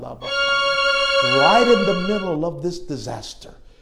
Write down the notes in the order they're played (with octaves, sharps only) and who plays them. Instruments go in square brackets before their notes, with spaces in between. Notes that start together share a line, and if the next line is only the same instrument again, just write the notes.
[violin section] C#5 C#6 F6